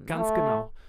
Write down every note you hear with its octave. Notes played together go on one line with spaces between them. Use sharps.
A3